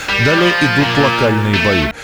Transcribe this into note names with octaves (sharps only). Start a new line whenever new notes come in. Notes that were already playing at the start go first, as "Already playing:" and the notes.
G3
F3
A#2
A3